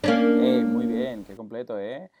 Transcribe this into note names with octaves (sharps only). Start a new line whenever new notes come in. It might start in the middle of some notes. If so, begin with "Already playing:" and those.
A#3 C#4 D4